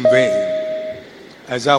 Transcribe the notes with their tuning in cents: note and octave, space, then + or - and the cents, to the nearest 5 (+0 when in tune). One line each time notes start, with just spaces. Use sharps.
D#5 +15